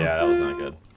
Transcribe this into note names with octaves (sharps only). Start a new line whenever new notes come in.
F4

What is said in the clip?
Yeah, that was not good.